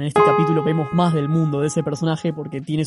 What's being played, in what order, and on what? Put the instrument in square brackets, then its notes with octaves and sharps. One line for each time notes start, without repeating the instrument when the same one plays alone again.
[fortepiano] G#4 C6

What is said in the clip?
en este capítulo vemos más del mundo de ese personaje, porque tiene